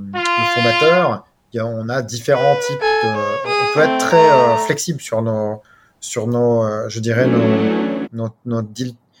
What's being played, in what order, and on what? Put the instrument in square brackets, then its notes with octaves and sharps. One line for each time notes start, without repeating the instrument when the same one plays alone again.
[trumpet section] F4
[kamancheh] B4
A4 G#5
C#5
G#4 D#6
A3 C4
A3 A#5
[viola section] E3 F#3 A3 C#4 D4